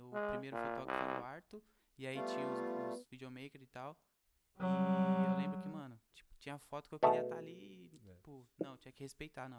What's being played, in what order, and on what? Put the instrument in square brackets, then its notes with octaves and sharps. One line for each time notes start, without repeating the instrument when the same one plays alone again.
[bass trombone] G#3
A#2
C2
[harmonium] G3 A3 F4 [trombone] B3
[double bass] F#3 G3
[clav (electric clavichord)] B2 A3 G#4 A5